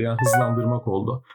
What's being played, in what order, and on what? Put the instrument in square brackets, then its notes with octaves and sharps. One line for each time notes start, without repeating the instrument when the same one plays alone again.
[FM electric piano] A5
C#5
F#5
D#5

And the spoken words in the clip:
Yani hızlandırmak oldu.